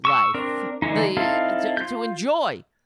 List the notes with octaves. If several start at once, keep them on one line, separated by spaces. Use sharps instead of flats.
C#6 E6
C4 D4 A#4
D3 E3 G#3 D#4
C4 D#4 E4 A4 F5
F4 G6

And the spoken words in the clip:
life, the to, to enjoy